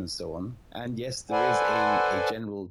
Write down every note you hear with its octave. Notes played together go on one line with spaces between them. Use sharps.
A4 B4 C5 D5 F#5 G#5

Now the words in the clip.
and so on. And yes, there is a a general